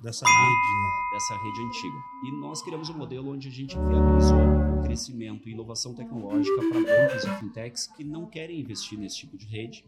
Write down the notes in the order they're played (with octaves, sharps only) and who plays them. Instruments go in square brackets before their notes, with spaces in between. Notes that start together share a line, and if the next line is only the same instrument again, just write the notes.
[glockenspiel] B5 D#6 C7 D#7
[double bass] D2 F#3
[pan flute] D4
G4
E4
E4
D5
C5
G3